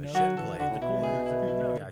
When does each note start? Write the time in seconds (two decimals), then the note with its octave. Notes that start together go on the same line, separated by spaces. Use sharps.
0.14 F#3 F#4
0.37 E3 A4
0.59 D3 F#4
0.70 A2
0.81 B2 E4
1.03 G#4
1.26 E4
1.48 E4